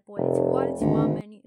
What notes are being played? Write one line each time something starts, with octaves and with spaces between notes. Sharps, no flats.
F1
G#1 D2